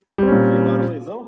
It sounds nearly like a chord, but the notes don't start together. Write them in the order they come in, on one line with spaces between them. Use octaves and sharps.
G3 C4 C#4 A#2